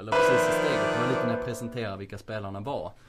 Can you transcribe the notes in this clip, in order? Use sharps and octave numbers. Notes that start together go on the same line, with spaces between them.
D#3 F3 B4 C5 D5 E5